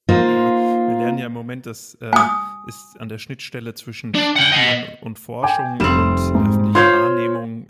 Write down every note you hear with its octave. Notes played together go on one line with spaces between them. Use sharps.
A#3 D#4 F4 C5
G#5 D#6
D4
F#5 G5
D#5 F#5
G5 G#5 D6
F1 G3 C4 E7
G#2
F4 C5 C#5 C6 G#6